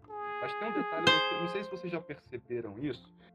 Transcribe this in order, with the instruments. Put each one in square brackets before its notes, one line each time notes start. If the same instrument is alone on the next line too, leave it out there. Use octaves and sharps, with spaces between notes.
[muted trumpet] G#4
[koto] C5